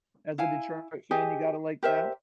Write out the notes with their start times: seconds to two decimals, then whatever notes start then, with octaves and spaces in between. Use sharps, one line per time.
0.38 E4 F5 G#5
1.11 G4 G#4 D#5 G#5
1.83 G4 A#4 C5 E5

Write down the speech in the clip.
as a Detroit fan, you got to like that.